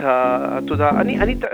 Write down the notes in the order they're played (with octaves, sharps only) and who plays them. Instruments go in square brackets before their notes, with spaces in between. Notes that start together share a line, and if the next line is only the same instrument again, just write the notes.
[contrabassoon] C#2
[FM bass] G2
[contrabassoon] G1 [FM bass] G#3
[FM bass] E1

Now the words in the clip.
התודעה. אני, אני,